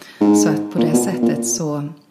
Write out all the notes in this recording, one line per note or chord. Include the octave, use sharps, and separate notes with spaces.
G#2
A#2
B2
A#2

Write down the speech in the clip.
Så att på det sättet så